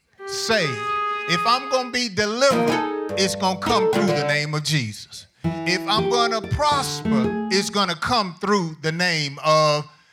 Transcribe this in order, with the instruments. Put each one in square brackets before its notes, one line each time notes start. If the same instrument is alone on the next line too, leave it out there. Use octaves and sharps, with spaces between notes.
[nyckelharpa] G4
G#4 D#6
[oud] F3 A#3 D#4
D#4 G#4 A4
G2
D#4 A4
D3 G3 F4
D3
[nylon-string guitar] E3
G4
D5
D3
A3
G#4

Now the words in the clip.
saved. If I'm going to be delivered, it's going to come through the name of Jesus. If I'm going to prosper, it's going to come through the name of